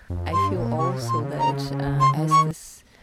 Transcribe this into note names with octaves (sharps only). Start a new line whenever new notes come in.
F2
G2 C6
A#2
C3 C#6
A#2
C6
C#3
A#5
C#3
C#3
C6
D#3
C#6